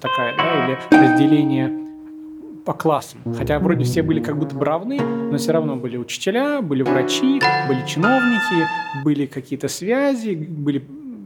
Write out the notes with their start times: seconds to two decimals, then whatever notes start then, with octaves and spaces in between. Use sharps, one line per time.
0.06 C5
0.39 F3 F#3 D#4 E4 F#4
0.92 D#4 G5
3.26 A#2
3.40 C#2
3.61 F#3
3.74 B2
3.93 F#1
4.12 A#2
4.31 C#3
4.55 C#3
4.99 C#3 A#3
6.86 E3 C#4 D4 F#4 B4
7.41 D3 F3 F#5 B5 A6
8.03 B3 D#4 A5 D#6 F6